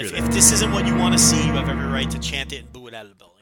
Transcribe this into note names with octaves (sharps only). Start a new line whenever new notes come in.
C#2 A#2 D#3 E3 A#3